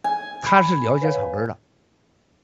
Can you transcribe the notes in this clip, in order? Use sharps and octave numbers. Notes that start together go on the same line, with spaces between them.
G#5
B5
B4 C#5 F5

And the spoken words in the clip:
他是了解草根儿的，